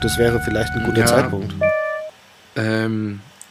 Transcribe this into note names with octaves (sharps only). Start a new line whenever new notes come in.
F1 D2 F#5
F#2 D#3 G3
D5 D#5 D7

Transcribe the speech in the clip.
Das wäre vielleicht ein guter Ja. Zeitpunkt. ähm,